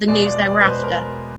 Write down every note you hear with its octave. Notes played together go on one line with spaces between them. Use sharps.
E2 B2 G#3 D5
D5
D5
B4
E2 B2 G#3 C5
A#4